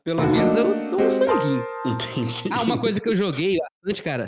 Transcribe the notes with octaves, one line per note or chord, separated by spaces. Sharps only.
F1 D#2 F#4
A3 A#3 D4 D#4 F#4
G#3 C4 F#4 G4
A#4 C5 A5 C6 D#6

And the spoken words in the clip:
Pelo menos eu dou um sanguinho. Entendi. Ah, uma coisa que eu joguei bastante, cara.